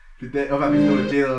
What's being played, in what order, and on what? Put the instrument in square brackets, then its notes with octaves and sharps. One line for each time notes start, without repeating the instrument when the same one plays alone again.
[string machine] D#3 G#3 C5 [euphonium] D4